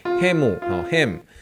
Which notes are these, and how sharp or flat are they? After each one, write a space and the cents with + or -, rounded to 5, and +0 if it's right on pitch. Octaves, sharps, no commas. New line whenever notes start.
F4 +15
F4 -5